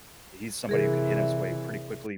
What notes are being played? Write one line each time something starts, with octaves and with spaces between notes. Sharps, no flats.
C3 E3 G#4 A#4
D5 E5